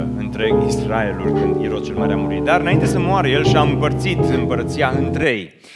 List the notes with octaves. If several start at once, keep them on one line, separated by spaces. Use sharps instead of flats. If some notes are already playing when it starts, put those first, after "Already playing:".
Already playing: C#2 B2
A4
C#2 B2 G#4
D2 D3 G#4
G4
F#4
G4
D2 D3
C#2 C3 D#3
F#4
C#2 C3 D#3 G4
F2 C#3 E3 G#4
F2 C#3 E3